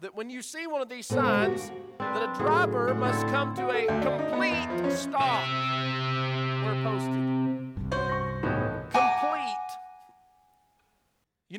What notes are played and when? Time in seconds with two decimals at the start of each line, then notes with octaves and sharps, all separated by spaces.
1.10 A#2 B3 A4 C5
1.23 C#3 G#3 D4 F#5
1.39 E2 F#4 G4 F#5
1.52 A#3
2.00 C4 D4 B4
2.39 A2 C#3 F#3 G#4
2.88 A2 F#5
3.04 D3 C4 E4 A4
3.57 F#4
3.74 A4
3.88 D2
4.01 D4
4.19 D#4
4.33 B3
4.51 E2
4.70 F3
4.84 C#4
5.20 C3 E5
7.77 C2 G2
7.92 C#4 F#4 C5
8.09 C#6 A#6
8.43 F#1 A2 E3 B3 D#4 G4
8.94 F#5 G#5 A#5 D6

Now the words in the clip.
that when you see one of these signs, that a driver must come to a complete stop where posted. Complete. You